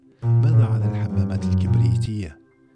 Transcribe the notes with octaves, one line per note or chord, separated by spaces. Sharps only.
A#2
A2
G#2
G2
F#2
A#2